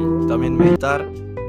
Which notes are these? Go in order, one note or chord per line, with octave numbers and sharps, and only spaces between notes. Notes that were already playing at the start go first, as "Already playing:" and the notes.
Already playing: E3
F3